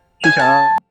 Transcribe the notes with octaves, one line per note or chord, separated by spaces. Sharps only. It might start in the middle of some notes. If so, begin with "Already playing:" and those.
G#5
A5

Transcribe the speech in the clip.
之前